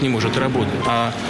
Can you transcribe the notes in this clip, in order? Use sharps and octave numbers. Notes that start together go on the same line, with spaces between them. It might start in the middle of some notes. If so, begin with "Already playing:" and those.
C2 A#2 F#3
G2 C#3 G3 G#3
C6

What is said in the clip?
не может работать. А